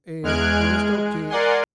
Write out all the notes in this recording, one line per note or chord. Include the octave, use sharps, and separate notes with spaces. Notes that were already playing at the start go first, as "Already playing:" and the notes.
E2 G#3 F6 F#6 G#6 D7
G#3
A#4 D5 F#5 G#5 C6